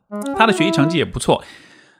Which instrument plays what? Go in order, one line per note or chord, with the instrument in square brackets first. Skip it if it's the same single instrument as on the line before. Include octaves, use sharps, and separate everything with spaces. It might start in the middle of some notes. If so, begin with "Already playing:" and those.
[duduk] G#3
C#4
G4
F#4
E4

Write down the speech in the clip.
他的学习成绩也不错。